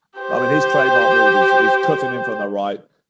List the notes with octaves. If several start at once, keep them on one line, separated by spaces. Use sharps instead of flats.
G4 C5